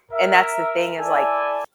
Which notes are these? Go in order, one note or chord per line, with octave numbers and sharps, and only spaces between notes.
A#4 E5
E4 A4 D5 G#5